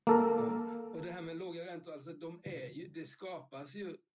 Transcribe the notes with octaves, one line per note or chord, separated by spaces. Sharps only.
A#3 A4 A#4